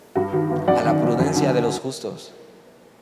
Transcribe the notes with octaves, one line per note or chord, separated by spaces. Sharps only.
G2 F#4
D#3 F#4
G1
F#2 D5 F#5
D#3
F#1
F#2
D3